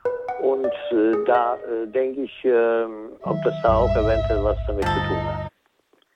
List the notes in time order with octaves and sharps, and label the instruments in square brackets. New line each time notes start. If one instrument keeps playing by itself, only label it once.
[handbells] B4
F#5
D5
G#4
D#5
[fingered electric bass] D#3 F#3 [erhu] E5
[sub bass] A1 [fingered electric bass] F2 A2 G3
[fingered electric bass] C#2 G#2
[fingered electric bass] D2 G2 [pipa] F3 A4 [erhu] D#4